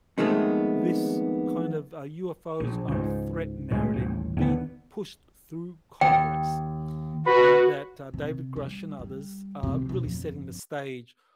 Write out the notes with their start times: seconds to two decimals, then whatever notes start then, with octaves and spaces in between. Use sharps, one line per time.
0.18 F2 D#3 G#3 A3 B3
2.60 A#1
2.88 C#2 G#2
3.71 C#2 A2 G#3
3.94 D#1 A1
4.37 D#2 D3 B3
6.01 D#2 G5
7.27 F#4 B4
8.14 C3
8.56 G3
8.99 G3
9.63 C2 C3
9.89 E1
10.06 G1 F2